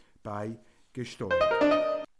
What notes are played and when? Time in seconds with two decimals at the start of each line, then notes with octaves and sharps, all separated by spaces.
1.31 C5
1.41 D#5
1.51 A#4
1.61 D4
1.71 D#5